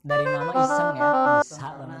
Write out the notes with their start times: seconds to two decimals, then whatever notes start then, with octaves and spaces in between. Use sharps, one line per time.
0.10 D5
0.25 C5
0.40 B4
0.54 C4
0.69 D4
1.00 D4
1.12 C4
1.25 D4